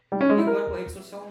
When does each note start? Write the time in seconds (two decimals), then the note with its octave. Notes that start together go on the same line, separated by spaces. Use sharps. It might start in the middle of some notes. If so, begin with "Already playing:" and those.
0.12 G3
0.21 C#4
0.29 G#3
0.38 E4
0.47 A#4